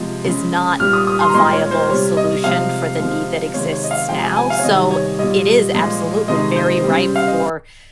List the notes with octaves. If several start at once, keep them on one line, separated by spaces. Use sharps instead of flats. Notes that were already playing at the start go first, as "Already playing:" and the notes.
Already playing: C3 F3 G#3
C#3 G#3
A#2 G3 F6
D#6
D#6
C6
A#5
A#2 G#3 C6
C#5
C5
C3 G3 C#5
D#5
C3 F3 G#3 F5
C3 F3 G#3
C3 D#3 G#3 C#5
C#5
D#5
F5
C3 F3 G#3 G5
A#5
G#5
G#5
F5
C#5
C3 D#3 G3 D#5
C#5
A#2 G3 D#5
A#2 F3 G#3
C3 D#3 G#3 D#5
C5
C#3 G3
F5
D#5